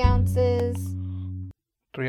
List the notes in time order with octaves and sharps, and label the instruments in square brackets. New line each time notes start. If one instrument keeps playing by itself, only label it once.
[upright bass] F#2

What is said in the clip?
ounces. Three